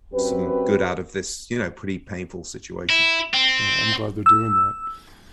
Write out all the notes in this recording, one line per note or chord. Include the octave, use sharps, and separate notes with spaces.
F#2 C4 G4 B4
E4
C4
E6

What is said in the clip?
some good out of this you know pretty painful situation. Well, I'm glad they're doing that.